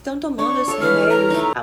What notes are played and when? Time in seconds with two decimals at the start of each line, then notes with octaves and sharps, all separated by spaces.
0.39 D4 C#6
0.68 A4 C#5
0.82 E3 E4 F6
1.10 A#5
1.30 A3 D#4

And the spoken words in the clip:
estão tomando esses remédios há